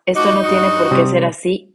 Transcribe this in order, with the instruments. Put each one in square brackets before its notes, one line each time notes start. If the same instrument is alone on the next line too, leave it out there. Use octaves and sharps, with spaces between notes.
[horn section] F3 A3 F#4 [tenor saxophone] D#4 [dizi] D6
[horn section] G2 F#3 F#4 [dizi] D#6
[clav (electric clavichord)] C3 G3